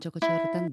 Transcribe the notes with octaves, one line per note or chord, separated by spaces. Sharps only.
E4